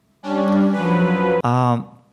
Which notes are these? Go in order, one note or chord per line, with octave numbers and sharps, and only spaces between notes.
G3 C#4 D4
F#2 F3 F#3 B4